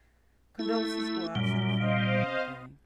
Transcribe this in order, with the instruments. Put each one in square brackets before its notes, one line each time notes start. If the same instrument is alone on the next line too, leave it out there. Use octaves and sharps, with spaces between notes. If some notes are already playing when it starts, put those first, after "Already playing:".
[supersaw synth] A3 [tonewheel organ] E4
[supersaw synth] F#2 [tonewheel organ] A#2 G3
[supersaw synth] C5 D#5 F5